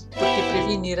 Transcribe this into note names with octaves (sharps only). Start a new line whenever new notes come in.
B3 E4 G4 C5 E5